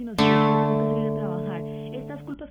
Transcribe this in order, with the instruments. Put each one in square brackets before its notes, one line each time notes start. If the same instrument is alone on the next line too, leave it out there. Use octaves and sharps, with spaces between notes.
[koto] D3 [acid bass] A3